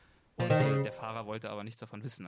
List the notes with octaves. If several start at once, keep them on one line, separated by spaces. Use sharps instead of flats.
F3
D#3
C#3